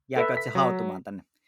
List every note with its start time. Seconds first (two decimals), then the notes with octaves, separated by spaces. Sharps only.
0.16 A4 B4 E5
0.37 B6
0.55 F#3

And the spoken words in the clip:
Jääkö se hautumaan tänne